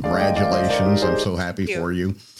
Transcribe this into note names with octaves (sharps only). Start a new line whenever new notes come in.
D2 D3 G#3 D5 F5
D#5 G5
D5 F5
C5 D#5
A#4 D5
D#4 G4
G#4 C5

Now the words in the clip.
Congratulations! I'm so happy for you.